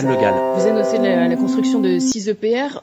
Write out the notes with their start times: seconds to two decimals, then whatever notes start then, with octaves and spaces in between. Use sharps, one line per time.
0.05 C3 A#5
0.56 B4
0.97 B3
1.36 C4